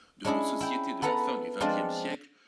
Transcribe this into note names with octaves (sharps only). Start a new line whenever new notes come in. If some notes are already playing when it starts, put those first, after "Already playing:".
G#3 C#4 D4 E4 G#4
E4 G5
B3 A4 B4 F#5 A#5
F3 G#3 C4 D4 C5 D5